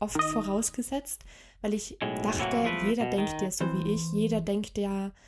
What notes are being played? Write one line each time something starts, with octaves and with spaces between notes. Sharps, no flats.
D#3 D#5
B1 A2 G#3
A2 C3 E3 F#3 A#3 F#4
E2 F3 A3 B4
B2
D#3
E3 C4 C5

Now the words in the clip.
oft vorausgesetzt, weil ich dachte, jeder denkt ja so wie ich, jeder denkt ja